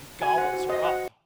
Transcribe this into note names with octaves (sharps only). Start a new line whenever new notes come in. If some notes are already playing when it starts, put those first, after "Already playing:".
F#4 G#5
C5 F#5
F#4
C5 D#5
F#4 F#5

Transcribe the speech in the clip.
He gobbles her up.